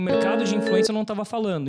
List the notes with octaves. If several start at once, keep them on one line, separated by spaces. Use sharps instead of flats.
A3 C#4 A#4 C#5
A4